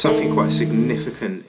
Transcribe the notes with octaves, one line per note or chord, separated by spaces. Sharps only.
D#3 A3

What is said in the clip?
something quite significant